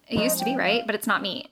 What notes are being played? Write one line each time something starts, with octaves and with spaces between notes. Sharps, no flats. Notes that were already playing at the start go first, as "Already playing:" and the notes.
F3 G#3 B3 D4 D#5
G5
F5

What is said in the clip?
It used to be, right? But it's not meat.